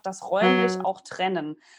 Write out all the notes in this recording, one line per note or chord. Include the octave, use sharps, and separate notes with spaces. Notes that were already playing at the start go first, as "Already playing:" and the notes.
F#3